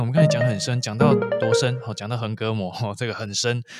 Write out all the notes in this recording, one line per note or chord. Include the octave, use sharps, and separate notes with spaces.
D#3 G#3 D#5
D5
D#5
A#2 G3 A#3 A#4
G#4
A#4
D5
C5
A#4